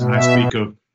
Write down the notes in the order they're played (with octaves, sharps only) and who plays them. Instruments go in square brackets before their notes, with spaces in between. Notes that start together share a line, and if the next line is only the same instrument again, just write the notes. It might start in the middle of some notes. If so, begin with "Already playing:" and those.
Already playing: [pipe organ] B2
E5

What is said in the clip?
and I speak of